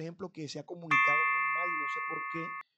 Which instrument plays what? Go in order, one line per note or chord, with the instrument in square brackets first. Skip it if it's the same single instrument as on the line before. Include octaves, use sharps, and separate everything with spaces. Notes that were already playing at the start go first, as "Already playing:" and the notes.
[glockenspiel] C#6 D#6 A6 C7 D7 E7